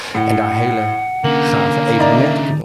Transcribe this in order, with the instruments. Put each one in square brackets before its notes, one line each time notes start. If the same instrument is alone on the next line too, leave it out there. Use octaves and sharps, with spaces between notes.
[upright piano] A2 [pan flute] F#5
[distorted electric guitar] D3 C#4 [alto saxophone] A#3 [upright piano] F#7
[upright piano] D#4 D5 A#5 [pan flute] E5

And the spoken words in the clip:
En daar hele gave evenementen kunnen